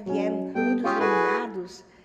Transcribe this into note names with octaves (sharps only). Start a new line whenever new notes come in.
F#3 C#4
G3 B3 A4 G5
C#4 F4 G4 F5 C#6 D#6
E4 F#4 G#4 A4 B4 G#5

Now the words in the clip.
vieram, muitos iluminados,